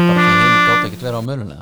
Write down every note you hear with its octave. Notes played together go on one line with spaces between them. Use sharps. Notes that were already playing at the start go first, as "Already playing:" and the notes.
Already playing: F3
D4